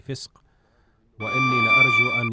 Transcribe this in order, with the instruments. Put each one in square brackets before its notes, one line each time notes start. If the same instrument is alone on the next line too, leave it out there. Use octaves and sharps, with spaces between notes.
[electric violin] D6